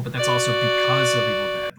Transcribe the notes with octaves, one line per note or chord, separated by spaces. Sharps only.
F#4 D5